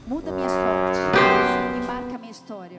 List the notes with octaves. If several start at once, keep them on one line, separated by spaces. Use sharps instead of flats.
F#2
B3 G4 C5